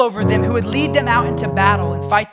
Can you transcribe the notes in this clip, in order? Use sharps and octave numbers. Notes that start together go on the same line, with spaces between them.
F#2 B2
F#2 C#3
E2
F#2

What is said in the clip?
over them, who would lead them out into battle and fight